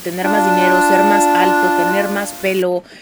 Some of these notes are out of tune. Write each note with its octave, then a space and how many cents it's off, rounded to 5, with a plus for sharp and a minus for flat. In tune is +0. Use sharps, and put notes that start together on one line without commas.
D4 +0 F4 +0